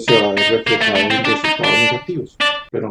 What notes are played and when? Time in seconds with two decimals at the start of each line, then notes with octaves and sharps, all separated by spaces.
0.08 D#4
0.38 D#4
0.67 A#3
0.81 A3
0.96 A3
1.11 C4
1.25 D4
1.44 D#4
1.64 D4
2.41 D4